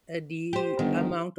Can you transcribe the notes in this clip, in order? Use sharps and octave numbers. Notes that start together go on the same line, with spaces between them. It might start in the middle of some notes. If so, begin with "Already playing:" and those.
G4 C5
G1 D#3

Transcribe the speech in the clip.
uh, the amount